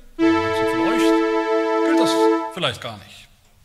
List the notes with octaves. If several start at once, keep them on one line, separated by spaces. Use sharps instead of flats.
E4 A4